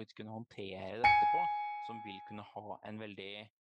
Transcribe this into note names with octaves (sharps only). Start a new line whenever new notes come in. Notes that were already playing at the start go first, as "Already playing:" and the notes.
G#5 C#7